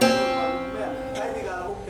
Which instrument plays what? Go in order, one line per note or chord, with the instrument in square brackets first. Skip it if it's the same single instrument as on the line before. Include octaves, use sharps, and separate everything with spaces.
[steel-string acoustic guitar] C4 C#4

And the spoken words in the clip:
يدون والنمين كي قالوا